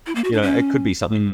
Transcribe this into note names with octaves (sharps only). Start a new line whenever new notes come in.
E4
A#3
F#4
D4
C#4